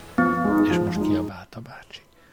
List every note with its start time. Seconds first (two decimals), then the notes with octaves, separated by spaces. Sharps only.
0.18 F3 B3
0.44 G#3 D#4
0.71 F3
0.96 G#3 D#4